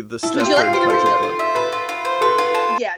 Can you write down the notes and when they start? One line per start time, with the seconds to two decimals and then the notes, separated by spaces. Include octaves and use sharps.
0.23 E4 A4
0.40 F4
0.45 G4
0.56 F5
0.67 F4
0.73 C5
0.90 A4 C5
1.06 F4
1.23 F4
1.39 E5
1.55 A4 B4
1.72 F4
1.89 F4
2.05 C5
2.21 A4 B4
2.38 F4
2.55 A5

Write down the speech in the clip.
the like Stepford read Country the- Club. Yeah.